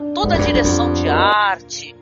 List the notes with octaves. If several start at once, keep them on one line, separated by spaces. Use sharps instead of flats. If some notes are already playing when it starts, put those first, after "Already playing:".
Already playing: D4
G#2 D3 G3 B3
F2
G2
F#2
E2
F2
D#3 F#3 B3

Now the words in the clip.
toda a direção de arte.